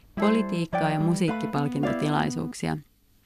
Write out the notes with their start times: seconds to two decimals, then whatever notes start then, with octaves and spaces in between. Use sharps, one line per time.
0.17 G3 E4 A4 C5
0.73 F3 E4 B4 D5 G5
1.00 G3
1.28 A3 B4 F5 B5
1.56 B3
1.83 E4 G4 D5 F5